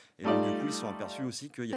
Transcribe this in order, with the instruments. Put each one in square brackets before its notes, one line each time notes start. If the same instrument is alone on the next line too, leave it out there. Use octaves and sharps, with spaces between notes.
[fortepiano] G3 A3 D#4 F4 D5